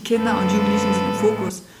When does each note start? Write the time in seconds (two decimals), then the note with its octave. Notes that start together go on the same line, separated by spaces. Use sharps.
0.15 F#2 D3 F3 A3 A4 B4
1.15 A2 F3 G#3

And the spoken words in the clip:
Kinder und Jugendlichen sind im Fokus.